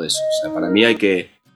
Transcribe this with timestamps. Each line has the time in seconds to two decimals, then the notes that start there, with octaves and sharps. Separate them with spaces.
0.15 D#5
0.42 D#4
0.66 A#4
0.78 D#4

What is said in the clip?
de eso. O sea, para mí hay que,